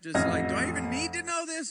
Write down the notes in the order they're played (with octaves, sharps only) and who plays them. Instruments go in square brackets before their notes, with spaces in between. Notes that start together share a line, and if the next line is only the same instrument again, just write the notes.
[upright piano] A1 F2 D#5 F6 G#6 A#6